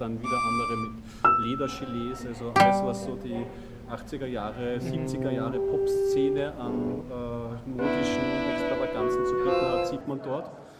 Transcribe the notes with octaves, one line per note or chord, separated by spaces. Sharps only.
D6
E6
G3 G4
C3
G4
G3 A3 B3 C4 D4 G#4
B3 D4 E4 B4
B4
F#4
F3 F4 E6